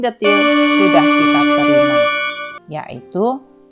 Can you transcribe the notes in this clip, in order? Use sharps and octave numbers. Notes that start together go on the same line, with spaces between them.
D4 D5 C#6 D6 F#6